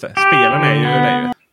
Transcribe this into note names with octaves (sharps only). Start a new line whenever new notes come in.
G4
D3
B3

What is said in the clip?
det. Spelen är ju det ju.